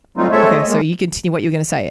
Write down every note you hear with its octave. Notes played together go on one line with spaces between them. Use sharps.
F#3 G3 A3 C4 D#4 F4
G#3 A3 C4 A4 C#5 E5
D#5
G#3 A#3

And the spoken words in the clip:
Okay, so you continue what you were going to say.